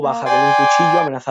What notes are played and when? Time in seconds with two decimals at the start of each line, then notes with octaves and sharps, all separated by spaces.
0.02 A#3
0.26 D5 G5 G#5 C6 D6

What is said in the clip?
baja con un cuchillo, amenaza